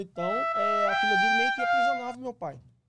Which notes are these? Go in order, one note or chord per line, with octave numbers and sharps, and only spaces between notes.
E5
E5
G5
F5